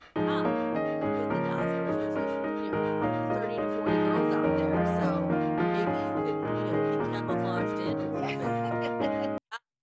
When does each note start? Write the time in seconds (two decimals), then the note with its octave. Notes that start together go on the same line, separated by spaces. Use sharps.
0.16 G#2 F3 G#3 D#4 G#4
0.45 A#3 D#4 C#5 F5
0.72 D#3 C#4 G#4 D#5
1.01 G#2 G#3 C#4 G#4
1.30 C#3 F3 A#3 C#4 A#4
1.58 F3 C#4 A#4 D#5
1.86 G#2 G#3 D#4 C#5
2.16 G#3 C#4 A#4
2.44 G#3 D#4 A#4
2.72 G#2 D#3 G#3 D#4 A#4
3.01 A#2 A#3 D#4 C#5 F5
3.30 G#3 F4 A#4 D#5
3.58 G#3 D#4 C#5
3.86 G#2 F3 G#3 D#4 G#4
4.15 D#3 A#3 D#4 G#4
4.43 F2 D#3 C#4 A#4
4.72 F2 F3 G#3 F4
5.01 F2 D#3 C#4
5.30 D#3 A#3 F4
5.58 F3 G#3 F4
5.86 G#2 G#3 C#4 F4 G#4
6.15 D#3 C#4 G#4
6.43 A#2 G#3 D#4
6.71 D#3 G#3 C#4 G#4 D#5
7.00 A#2 A#3 D#4
7.29 A#2 F3 A#3 C#4 F4
7.57 G#3 D#4 A#4
7.86 G#2 D#3 C#4
8.14 C#3 G#3 F4
8.42 A#2 A#3 F4
8.71 A#3 F4 A#4 D#5
8.99 G#2 G#3 C#4 G#4 D#5